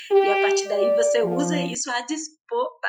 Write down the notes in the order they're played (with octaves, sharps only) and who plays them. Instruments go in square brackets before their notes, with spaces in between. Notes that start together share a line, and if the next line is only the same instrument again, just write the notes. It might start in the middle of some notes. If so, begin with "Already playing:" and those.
[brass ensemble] G4
D5
F3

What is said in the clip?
e a partir daí você usa isso a, dispor,